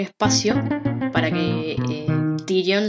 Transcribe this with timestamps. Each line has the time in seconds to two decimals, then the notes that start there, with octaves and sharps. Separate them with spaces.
0.25 A2 C4
0.50 C4
0.55 A2 C#4
0.66 C#4
0.70 D4
0.85 A#2 C#4
1.01 C4
1.16 A#2 B3
1.31 F3
1.47 A#2
1.77 B2
2.08 B2 D#3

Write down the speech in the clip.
espacio para que eh, Tyrion